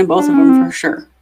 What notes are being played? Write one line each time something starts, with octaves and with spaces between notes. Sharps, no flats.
D4
C#4
C4